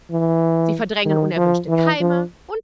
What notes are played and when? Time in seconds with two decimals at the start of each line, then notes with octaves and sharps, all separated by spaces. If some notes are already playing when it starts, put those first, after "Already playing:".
0.11 E3
1.06 D#3
1.36 F3
1.68 E3
2.00 F3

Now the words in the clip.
Sie verdrängen unerwünschte Keime und